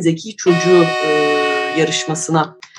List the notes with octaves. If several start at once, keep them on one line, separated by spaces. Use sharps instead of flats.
F#4 D#5